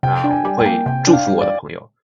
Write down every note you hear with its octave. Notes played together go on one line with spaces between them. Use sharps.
C3 G5
D4
G#5
G3
G5
A#3
C3 G5
D4
F5
G3
D5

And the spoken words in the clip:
那我会祝福我的朋友